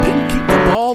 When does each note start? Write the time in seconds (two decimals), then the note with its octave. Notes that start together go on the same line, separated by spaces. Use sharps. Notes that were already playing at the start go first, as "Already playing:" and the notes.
Already playing: A2 E3 B3 D4
0.48 G1 G2 D3 F#3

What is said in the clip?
didn't keep the ball